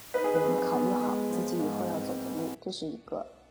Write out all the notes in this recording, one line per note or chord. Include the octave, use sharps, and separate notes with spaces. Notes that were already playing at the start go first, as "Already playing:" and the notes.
D#4 B4
G#4
B4
F2
B3
G#3
F3
G#2
C4